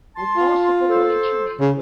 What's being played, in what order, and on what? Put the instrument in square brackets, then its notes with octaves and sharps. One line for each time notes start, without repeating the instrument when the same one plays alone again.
[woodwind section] A5 C6
[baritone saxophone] F4
[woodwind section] A4 C5
[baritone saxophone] C#3